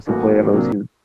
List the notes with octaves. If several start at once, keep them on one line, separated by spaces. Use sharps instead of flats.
A1 A2 G3 A#3 F#4
C3 F#3 A#3 D4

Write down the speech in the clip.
se puede reducir